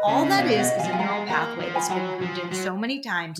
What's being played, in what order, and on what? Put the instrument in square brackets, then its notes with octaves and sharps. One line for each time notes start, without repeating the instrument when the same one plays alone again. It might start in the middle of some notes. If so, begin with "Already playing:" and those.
Already playing: [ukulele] B4 D#5
[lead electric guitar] C#3
C#3
[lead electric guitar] B2 [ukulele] C#5 F5
[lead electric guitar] B2
[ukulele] D#5 F#5
F5 G#5
[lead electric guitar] F3
[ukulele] G#5
[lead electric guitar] G#3 [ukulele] F#5 A#5
[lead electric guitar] A#3 [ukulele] F#5 A#5
[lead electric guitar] F3
[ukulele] G#5 B5
[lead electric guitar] F#3 [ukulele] F#5 A#5
[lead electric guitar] F3
F#3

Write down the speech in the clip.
All that is is a neural pathway that's been grooved in so many times.